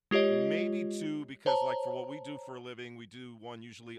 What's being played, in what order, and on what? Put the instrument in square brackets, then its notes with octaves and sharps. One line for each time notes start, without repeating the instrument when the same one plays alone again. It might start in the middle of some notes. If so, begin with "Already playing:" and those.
[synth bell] G#3 F4 G4 C#5 D#5
C5 C#5 A5 A#5